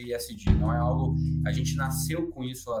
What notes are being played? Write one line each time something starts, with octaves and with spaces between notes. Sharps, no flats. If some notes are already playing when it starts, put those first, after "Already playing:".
D#2 B2